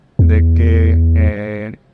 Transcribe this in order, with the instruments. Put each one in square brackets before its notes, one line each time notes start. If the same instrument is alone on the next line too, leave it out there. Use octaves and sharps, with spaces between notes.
[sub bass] E2